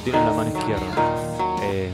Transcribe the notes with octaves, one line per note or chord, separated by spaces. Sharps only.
D3 D#3 D#4
F#3
A#2 D#3 D#4 F4
F#3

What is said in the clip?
tiene en la mano izquierda. Eh,